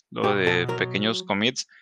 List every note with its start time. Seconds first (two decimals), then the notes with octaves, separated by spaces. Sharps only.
0.23 B2 G4
0.46 B2 A4
0.68 F#3 A#4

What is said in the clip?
lo de pequeños commits.